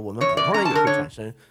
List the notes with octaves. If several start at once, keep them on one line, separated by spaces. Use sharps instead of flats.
E2 C#5
E2 D5
C#4 A#5
A5
D3 A#4
D3 C#5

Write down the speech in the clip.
我们普通人也会产生，